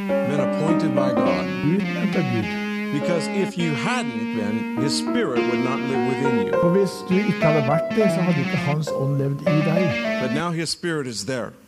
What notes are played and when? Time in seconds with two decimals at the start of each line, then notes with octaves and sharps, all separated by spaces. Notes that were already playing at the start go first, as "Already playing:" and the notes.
Already playing: G3
0.09 C#4
0.38 D4
0.68 D#4
0.97 D4
1.17 C4
1.25 F#3 C#4
1.80 F#3
1.85 F3
2.13 F#3
2.42 G#3
3.01 C#4
3.60 A#3
4.77 D#4
5.07 E4
5.36 A#3 F4
5.94 F#4
6.25 A#4
6.53 C5
7.11 G#3
7.41 A3 E5
7.71 E5
7.91 A3
8.00 E5
8.09 E3
8.29 F3
8.44 F#3
8.58 F3
8.87 C5
9.46 F#3 D5
9.61 G3
9.76 G#3 D5
9.91 A#3
10.04 A3 E5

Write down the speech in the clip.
been appointed by God. Utnevnt av Gud. Because if you hadn't been, his spirit would not live within you. For hvis du ikke hadde vært det, så hadde ikke Hans ånd levd i deg. But now his spirit is there.